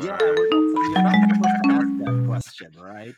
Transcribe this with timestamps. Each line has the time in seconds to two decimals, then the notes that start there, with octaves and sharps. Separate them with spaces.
0.20 A4
0.37 A4
0.52 D#4
0.76 B5
0.96 F#3
1.14 G#3
1.44 F#5
1.64 C#4
2.07 B2